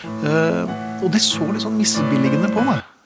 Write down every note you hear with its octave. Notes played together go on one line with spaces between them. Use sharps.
A2 E3
E5
A2 E3 F#5
A2 E3
A2 E3 D5
C5
A2 E3 B4